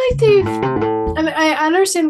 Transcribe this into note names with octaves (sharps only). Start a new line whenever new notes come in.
C#3
C3
G#2
A2
C3
G#2
A2
E2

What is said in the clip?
like they've. I mean, I understand